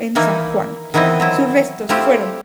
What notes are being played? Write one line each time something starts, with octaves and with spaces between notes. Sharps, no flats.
D#3 E3 A#3 D#4 E4
D#3 E3 B3 C4 E4 D#5
F#3 C4 E4
A3 C4 E4 F4 G4